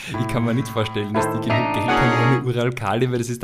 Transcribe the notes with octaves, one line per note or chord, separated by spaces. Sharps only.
A2 E4
A2 D#3 E4 A4 C5
A1 D4 D#4 D#5 E5 A#5 C7
A#3 C#4 E4 F#4 G#4 A#4 F#5